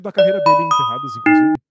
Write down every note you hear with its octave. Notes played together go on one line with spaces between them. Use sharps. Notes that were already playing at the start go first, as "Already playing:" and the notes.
D5
B5
D#6
D#4